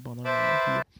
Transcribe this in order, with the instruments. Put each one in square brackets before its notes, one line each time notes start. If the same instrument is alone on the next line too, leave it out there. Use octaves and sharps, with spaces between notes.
[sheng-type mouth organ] B4 C5 E5 A5 B5 D6